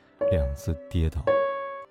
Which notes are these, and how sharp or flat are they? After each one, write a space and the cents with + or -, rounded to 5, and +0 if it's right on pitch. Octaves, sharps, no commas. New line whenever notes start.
C#5 +30
C#5 -10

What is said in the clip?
两次跌倒